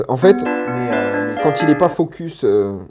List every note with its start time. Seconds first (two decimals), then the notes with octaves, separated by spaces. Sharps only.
0.22 B3
0.45 D4 F4 B4 D5
0.68 B3
0.90 D4 F4 B4 D5
1.14 D4
1.37 G#4 D5 F5
1.60 D4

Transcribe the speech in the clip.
à- En fait, mais, euh, mais quand il est pas focus, euh,